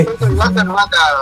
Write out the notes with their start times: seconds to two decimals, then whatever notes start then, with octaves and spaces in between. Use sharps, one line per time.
0.20 B2
0.32 E2
0.44 F#3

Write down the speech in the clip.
El Barça no marca,